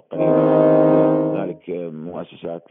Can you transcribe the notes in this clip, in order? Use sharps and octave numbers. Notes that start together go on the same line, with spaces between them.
E2 D#3 C4 D#4